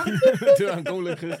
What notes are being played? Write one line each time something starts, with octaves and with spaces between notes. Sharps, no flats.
C5
C#5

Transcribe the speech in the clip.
det var en god lakrids.